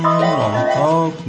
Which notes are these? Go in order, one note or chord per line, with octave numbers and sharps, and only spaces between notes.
D#5 E5 B5 C6 D#6 E6
A4 C#5 D5 E5 F5 G5
C#6
C#4 F4 D#5 A5
E5 F5 G5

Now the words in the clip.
lampak,